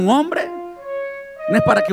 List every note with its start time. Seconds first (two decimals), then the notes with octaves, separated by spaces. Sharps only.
0.25 F4
0.79 C#5
1.38 D#5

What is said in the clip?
un hombre, no es para que